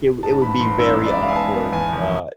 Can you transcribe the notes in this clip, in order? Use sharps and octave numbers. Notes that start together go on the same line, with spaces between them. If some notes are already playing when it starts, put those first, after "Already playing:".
G#2 A5
A1 B5
A1 C6
G#2 E6
G#2 B5
D5
E5
G#3 F5
G#5
B3 A5
B3
E2 G#5
F1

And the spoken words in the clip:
it, it would be very awkward uh,